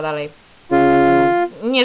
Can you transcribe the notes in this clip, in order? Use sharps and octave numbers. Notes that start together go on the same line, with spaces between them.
C#3 F4